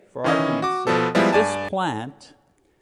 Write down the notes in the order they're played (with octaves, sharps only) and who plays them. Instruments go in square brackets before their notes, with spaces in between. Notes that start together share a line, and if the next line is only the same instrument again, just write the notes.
[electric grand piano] D#3 E3 C#4 E4 D#5
F#4 D6
B2 F3 B3 A4
F3 G3 G#3 B3 E4
G2 D5 G#5 A5